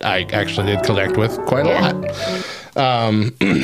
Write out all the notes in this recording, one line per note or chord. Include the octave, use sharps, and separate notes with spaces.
G1
G2 E3
B1 F#5
E5
B2 G3
A4
B1 F#4
G4
B2 G3
A4
G1 B4
A4
B4
F#2 D3 F#3 C5
G1 D5
E5
F#3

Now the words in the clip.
I actually did connect with quite a lot. Um,